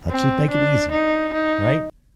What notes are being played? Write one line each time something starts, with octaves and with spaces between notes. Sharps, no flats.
C4
D4
D#4
D#4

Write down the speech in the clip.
Let's just make it easy, all right?